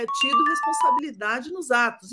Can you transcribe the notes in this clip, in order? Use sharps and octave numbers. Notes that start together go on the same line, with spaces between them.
C#6
F7
D6
A6
A5
B5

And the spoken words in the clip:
é, tido responsabilidade nos atos.